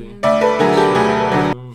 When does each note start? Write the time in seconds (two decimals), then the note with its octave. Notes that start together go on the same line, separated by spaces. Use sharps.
0.23 D2 D5 E5
0.41 A4 B4
0.59 D3 F#3 G#4 A#4
0.77 G4 A4
0.95 D2 G#4
1.31 D3 F#3